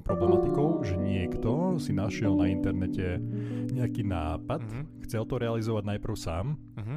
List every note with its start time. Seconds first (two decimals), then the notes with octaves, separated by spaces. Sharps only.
0.09 F3 D5
0.22 F4
0.27 G#3 F#4
0.45 D3 F4
0.63 G#3 D#4
0.81 G#3
0.99 B3
1.17 B3
1.35 B3
1.53 D3
1.70 D3
1.89 D3
2.07 F#3
2.25 F#3 D4
2.43 B3
2.60 D3
2.78 F#3
2.96 G#3
3.15 A#2
3.32 G#3
3.51 B3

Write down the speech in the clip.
problematikou, že niekto si našiel na internete nejaký nápad, uh-huh. chcel to realizovať najprv sám uh-huh.